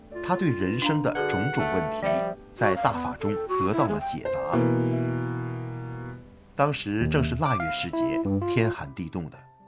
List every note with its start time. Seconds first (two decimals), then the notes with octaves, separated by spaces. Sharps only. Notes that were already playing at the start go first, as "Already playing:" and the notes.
0.15 F4
0.82 D4 F5 A#5
1.15 D3 F#4 G#4 B4 F#5
1.59 A3
2.03 F3 G3 D5 E5
2.59 F#4
2.76 F5
2.93 B3
3.20 A4
3.49 F#4
3.72 E4
3.89 G#3
4.00 G5
4.25 C5
4.53 B2 E3 A#3
7.01 D#2
7.45 D6
7.60 F5
7.93 E4
8.25 G2
8.42 F4